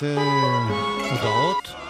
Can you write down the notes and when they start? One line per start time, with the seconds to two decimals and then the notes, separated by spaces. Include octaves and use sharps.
0.17 G#4 B5
0.43 C#5
0.69 G#3 C#6
0.97 C#4
1.23 G#4 B5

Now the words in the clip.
קצת אה, הודעות